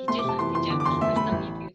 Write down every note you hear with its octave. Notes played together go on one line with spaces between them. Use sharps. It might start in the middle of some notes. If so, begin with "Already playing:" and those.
Already playing: C4
A3 C6
D6
C3 A5
E3 C6
E3 C6
D3 D6
D6
E2 C6
A3 E5
A3 B5
A1